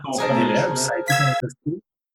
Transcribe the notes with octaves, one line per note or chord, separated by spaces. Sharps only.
G#4 A#4 C5 A5
F5 E6 G#6 B6